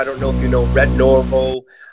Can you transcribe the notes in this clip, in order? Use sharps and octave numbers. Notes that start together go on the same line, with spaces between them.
B1 B2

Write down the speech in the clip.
I don't know if you know Red Norvo